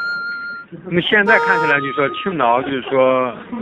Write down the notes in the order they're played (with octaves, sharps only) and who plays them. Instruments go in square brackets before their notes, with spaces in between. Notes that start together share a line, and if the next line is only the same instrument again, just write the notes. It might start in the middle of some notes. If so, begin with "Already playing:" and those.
Already playing: [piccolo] F6
[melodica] A#4 [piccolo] D#6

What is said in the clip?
那么现在看起来，就是说青岛，就是说